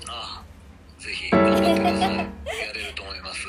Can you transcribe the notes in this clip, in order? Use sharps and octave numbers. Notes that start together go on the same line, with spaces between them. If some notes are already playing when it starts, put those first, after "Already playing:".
F#1 G3 E4 A4 C#5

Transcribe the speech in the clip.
あぜひ頑張ってください。やれると思います。